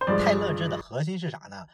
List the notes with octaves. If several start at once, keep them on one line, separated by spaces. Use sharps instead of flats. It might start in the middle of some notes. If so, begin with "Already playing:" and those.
C5
G2 F3 G#3 D5